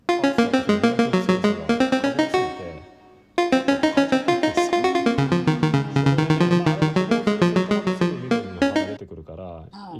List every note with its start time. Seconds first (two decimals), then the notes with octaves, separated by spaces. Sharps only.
0.09 F4
0.24 C#4
0.38 A#3
0.53 C4
0.69 G#3
0.83 A#3
0.99 A#3
1.13 F#3
1.29 F#3
1.44 G#3
1.69 A#3
1.80 C4
1.92 C4
2.04 C#4
2.19 D#4
2.34 F#4
3.38 F4
3.52 C4
3.68 C#4
3.83 D#4
3.98 C#4
4.12 C4
4.28 F4
4.43 D#4
4.57 F4
4.73 F4
4.84 F#4
4.94 F4
5.06 A#3
5.18 C#3
5.32 F3
5.47 D#3
5.63 D#3
5.74 C#3
5.95 C#3
6.07 C#3
6.18 D#3
6.30 D#3
6.40 F3
6.52 F3
6.66 D#3
6.81 D#3
6.96 F#3
7.11 A#3
7.27 G#3
7.42 F3
7.56 F#3
7.71 G#3
7.86 F#3
8.01 F3
8.31 A#3
8.62 C#4
8.76 D#4